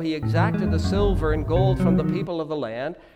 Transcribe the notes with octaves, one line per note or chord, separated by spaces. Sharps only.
A2
E3
G#3
F2
F#2
F#1
A1
A1
C3
F#3
D#3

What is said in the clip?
He exacted the silver and gold from the people of the land,